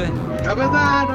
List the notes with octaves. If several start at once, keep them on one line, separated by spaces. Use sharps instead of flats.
D#5
G1 F#2 B5
C#5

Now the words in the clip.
a- Capitano,